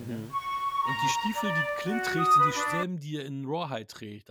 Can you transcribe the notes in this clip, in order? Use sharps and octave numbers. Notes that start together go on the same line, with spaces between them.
C#6
A#5
D5
F#4
D#6
B4
D4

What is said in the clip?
Mhm. Ne? Und die Stiefel, die Clint trägt, sind dieselben, die er in Rawhide trägt.